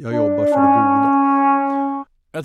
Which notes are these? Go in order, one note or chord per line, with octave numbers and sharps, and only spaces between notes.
D4
C#4